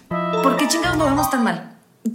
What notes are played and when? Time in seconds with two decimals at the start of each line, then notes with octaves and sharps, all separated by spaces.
0.11 F3 E4 D#5 E5
0.33 A4 A#5
0.58 G#5 D6 A6 A#6
0.84 E1 B1 B6
1.00 A#5 C6 C#6
1.17 G5 B5 D#6